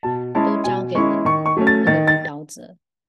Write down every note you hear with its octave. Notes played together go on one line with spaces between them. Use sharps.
B2 A5
G#3 C#4 E4 A5
B2 G#5
G#3 C#4 E4 C#6
D#3 C#6
C#6
F#3 A3 C#4
A6
D#3 A6
A6